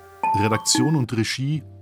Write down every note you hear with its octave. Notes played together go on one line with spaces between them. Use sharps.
A5
C#6
D#4